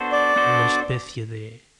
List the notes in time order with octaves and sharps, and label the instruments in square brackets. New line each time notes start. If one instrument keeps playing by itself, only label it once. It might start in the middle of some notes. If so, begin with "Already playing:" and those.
Already playing: [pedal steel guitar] B3 D4 F#4 A4 C5
[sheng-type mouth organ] D5
[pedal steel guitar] B3 D4 F#4 A4 C5